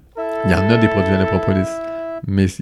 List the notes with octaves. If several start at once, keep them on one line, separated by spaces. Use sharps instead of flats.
E4 A4 E5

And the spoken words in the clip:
Il y en a des produits à la propolis, mais